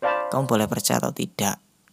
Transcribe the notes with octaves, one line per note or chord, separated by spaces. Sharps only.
C5 D5 F5 A5 B5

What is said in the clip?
Kamu boleh percaya atau tidak,